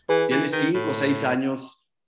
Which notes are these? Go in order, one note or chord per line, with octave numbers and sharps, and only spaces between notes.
E3 G#4 B4
E3
D#3
A2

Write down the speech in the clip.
tiene cinco o seis años